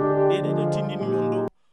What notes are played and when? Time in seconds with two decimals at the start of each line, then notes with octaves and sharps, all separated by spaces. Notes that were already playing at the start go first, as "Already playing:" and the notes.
Already playing: D3 G#3 D4 G4
0.40 D3 F3 G#3
0.98 A#2 G#3 D#4 G4